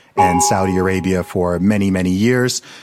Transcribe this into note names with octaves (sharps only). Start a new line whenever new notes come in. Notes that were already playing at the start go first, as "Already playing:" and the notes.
G4 G#5 B5